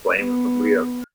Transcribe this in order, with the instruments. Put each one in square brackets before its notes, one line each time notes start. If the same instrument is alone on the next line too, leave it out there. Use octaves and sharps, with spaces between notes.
[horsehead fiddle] B3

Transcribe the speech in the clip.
Blaming somebody else.